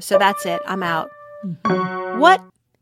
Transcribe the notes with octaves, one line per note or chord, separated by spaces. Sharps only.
D5
F#3 C#6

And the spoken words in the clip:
So that's it. I'm out. Mhm. What